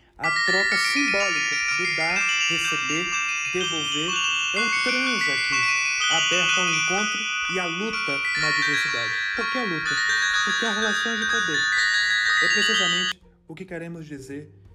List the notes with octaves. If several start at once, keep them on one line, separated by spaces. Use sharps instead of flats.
D6 F6 B6
A#6
A6
B6
D6 F6 C#7
D7
D#7
D#7
D6 F6 F7
D#7
D7
D6 F6 D7
C7
C7
D#7
D6 G6 E7
F#7
F7
D6 G6 E7
F7
D6 G6 E7
D#7
D#7
D6 G6 G7
G7
G7
F#7
C#6 F#6 E7 F7
E7
C#6 F#6 C7
C#7
D7
C#6 F#6
B6
C7
C#6 F#6 E7
D7
D#7
D#7
D#6 F#6 G7
F#7
F7
E7
D#6 F#6 D#7
D#7
D7
D#6 F#6
D#6 F#6
C#6 F6 D7
D7
B6
A6
C#6 F6 A#6
G6
G#6
C#6 F6
C#6 F6
D#6 F#6 A6
A#6
G6
G#6
D#6 F#6 G#6
G#6
G6
D#6 F#6 G6
G6
D#6 F#6 G#6
A6
B6
D#6 G6 A#6
G#6
G#6
D#6 G6 A#6
B6
F7
F#7
D#6 G6 G7
F#7